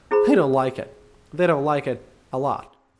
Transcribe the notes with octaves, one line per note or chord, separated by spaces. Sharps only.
E4 G#4 C5 B5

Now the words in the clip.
they don't like it. They don't like it a lot.